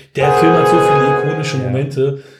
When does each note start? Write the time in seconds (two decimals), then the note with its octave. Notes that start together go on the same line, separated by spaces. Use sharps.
0.21 B2 G#4 A#4 C5 F#5 G#5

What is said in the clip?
der Film hat so viele ikonische Ja. Momente,